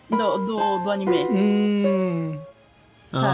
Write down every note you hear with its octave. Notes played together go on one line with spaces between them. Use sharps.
A#4 B5
C5 A5
F4 F#4 B4
C#5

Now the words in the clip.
do, do, do anime, Hum, sabe?